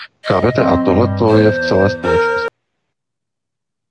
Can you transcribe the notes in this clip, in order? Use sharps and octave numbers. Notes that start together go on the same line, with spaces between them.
D#5
F#3 C4
G2
E2 C5
A#4 C5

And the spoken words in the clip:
Chápete? A tohleto je v celé společnosti.